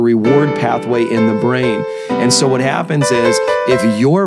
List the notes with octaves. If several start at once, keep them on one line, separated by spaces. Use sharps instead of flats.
E3 G3 D4 A4
A4
A4
B4
A4 C5
A4 C5
C3 G3 B3 B4
B4 D5
B4
A4 C5
B4 D5
C5 E5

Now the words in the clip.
reward pathway in the brain. And so what happens is if your